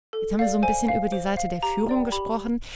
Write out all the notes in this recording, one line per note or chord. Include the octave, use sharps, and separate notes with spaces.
A4
D5 F5
C5 G#5
F5
C5
F5
G4 A#5
A#4 D5 G5
G4 B5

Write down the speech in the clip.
Jetzt haben wir so ein bisschen über die Seite der Führung gesprochen.